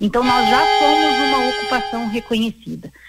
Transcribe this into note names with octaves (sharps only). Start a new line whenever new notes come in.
G#4 G5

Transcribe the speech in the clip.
Então, nós já somos uma ocupação reconhecida.